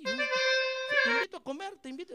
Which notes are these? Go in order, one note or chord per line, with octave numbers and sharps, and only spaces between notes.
C5
D5
C5
D5
C5
A#4